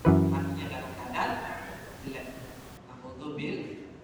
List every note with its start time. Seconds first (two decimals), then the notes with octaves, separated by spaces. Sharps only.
0.05 F#2 E3 B4